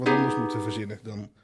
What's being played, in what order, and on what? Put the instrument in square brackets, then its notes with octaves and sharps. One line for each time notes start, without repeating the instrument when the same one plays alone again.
[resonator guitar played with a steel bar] B3 D#4 G4 G#4